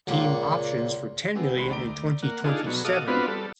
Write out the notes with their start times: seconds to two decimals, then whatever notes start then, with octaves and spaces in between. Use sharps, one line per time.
0.07 C#2 A#2
1.35 B3 C4 E4 G4 G#4 B4
1.57 A#1 D#3 F#3 G#3 B5 B6
1.70 D2 D5 A#5 D7 G7
2.23 A#3 F#5
2.44 D4 D#4 F4 G#4 A4
2.67 B2 F#3
2.85 F#4 A4 D#5 F5 D6 D#6
3.08 B3 C4 D4 F4 F#4 B4
3.28 G3 A4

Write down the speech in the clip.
team options for 10 million in 2027